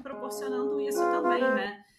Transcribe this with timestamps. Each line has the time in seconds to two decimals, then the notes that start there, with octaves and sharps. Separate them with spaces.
0.12 G#3
0.35 C#3
0.94 C4 F4 B4 C#5
1.22 A3 F4
1.39 C4